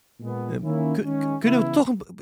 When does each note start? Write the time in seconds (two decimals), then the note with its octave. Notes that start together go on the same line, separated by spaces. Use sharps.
0.20 A#2 G#3 B3
0.62 D#3 A#3 C#4 E4
1.03 D#3 G#3 C#4
1.44 C#3 E3 B3 E4